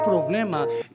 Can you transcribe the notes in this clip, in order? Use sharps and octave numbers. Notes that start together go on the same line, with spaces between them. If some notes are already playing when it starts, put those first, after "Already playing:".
Already playing: A2 D#4
A#2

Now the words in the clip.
problema.